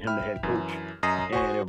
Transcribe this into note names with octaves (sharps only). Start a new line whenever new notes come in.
E5 G5 B5 F6
F#2 E3
F#2 D#5 A#5 D#6 A#6 C7
F#4 C5 G#5 C#6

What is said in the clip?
him the head coach. And if